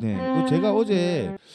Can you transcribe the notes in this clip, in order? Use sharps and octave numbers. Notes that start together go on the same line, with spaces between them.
C4
G3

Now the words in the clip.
네. 또 제가 어제